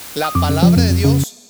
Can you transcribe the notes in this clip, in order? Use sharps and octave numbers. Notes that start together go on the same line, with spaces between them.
D#6
F2 D6
C#3
F3
F2
F2
C#3